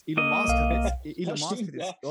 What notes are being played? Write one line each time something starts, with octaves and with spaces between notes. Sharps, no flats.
A#3 D#5
B1 F5